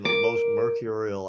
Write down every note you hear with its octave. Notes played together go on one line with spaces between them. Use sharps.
A#4 D6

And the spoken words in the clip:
the most mercurial